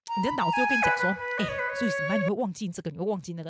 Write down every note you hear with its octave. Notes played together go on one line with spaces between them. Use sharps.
A#5
B5
A#5
G#5
G#5
B4
B4
B4
D#5
C#5
B4
C#5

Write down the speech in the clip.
你的脑子又跟你讲说，哎、所以怎么办？你会忘记这个，你会忘记那个。